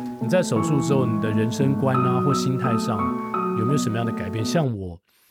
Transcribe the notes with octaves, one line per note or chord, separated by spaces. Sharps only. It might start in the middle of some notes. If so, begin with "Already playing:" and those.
Already playing: B2 G#5
A3
E3 C#6
G#2
A3
G#2
F#3 D#6
B2 E6
A3 D#6
B2 C#6
F#3 D#6
B2
A3
B2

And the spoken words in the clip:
你在手术之后，你的人生观啊，或心态上有没有什么样的改变？像我，